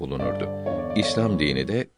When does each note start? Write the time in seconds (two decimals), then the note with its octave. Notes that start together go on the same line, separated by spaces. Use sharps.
0.19 G2 D3 D5
0.42 D5
0.66 E2 D3 C#5
0.78 D5
0.90 D5
1.02 C#5
1.14 A2 E3